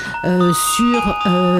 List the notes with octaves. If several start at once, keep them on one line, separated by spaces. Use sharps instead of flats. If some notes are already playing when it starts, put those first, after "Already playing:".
Already playing: F#6
A#5
D#6
D#6 F7
G#5 D#7
D#6 F7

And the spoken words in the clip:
euh, sur